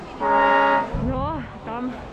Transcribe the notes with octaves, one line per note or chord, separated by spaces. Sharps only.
G#3 C#4 A#5